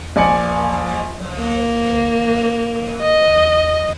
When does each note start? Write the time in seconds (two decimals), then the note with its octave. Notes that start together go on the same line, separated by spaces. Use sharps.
0.16 A#1 D5 G#5 C#7 F#7
1.39 A#3
3.01 D#5